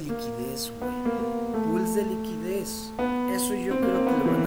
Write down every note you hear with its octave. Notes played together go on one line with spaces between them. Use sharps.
A#3
B3
A#3
A#3
A3
B3
C4
A#3
C4
B3
E3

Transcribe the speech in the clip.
liquidez, güey, pools de liquidez. Eso yo creo que lo van